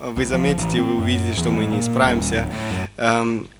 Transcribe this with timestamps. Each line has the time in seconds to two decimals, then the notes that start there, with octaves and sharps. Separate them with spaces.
0.17 C2
0.33 F3
0.58 A1
0.78 C4
0.99 F#2
1.37 E2
1.55 G#2
1.72 A#2
2.02 D#1
2.34 D1
2.53 A2
2.71 F#2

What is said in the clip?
вы заметите, вы увидите, что мы не справимся, эм,